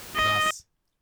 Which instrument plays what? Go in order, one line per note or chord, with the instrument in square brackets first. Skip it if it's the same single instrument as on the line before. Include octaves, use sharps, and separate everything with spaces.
[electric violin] D#5